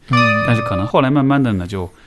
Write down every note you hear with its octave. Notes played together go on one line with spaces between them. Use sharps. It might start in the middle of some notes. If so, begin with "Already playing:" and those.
D5 D#6